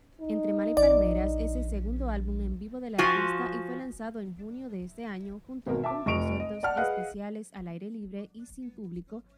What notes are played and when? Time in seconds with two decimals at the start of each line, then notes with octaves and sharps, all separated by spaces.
0.21 D#4
0.77 A#1 D5
2.98 F3 F4 F#4 G#5
5.67 G#1 B2 A#4
5.84 E5 A5 D6
6.06 F1 D#5 C#6 D7 F7
6.40 D#5
6.63 D5 F#5 A5 F6
6.77 G#4 B4 D#5 F5 F#5 F#6